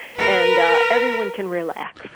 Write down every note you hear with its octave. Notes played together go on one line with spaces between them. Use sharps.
A#4 B4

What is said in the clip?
and uh, everyone can relax.